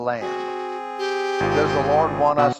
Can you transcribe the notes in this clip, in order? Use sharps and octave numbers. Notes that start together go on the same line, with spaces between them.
C4 F#4 G#4
G4
G#1 F4
B2 B4 F#5 A5 C#6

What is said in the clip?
land. Does the Lord want us